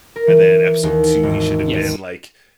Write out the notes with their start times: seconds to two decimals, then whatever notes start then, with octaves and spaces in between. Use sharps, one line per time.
0.16 A#4
0.27 E3
0.83 D#2
1.23 G#1